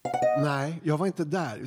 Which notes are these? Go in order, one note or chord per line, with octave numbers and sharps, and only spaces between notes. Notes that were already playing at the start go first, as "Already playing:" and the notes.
F5
F#5
D#5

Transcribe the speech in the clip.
Nej, jag var inte där.